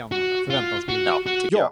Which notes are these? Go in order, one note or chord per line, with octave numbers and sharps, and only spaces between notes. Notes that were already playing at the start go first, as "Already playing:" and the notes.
F#4
F4
F#4
F#4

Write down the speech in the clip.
använda, förväntansbilden. Ja, ja